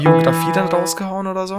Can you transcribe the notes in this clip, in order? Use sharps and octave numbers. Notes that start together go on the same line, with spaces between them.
E3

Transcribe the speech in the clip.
Biografie dann rausgehauen oder so?